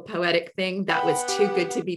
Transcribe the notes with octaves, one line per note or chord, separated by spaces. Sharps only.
B3 F#5 G5 B5
G4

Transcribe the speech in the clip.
poetic thing. That was too good to be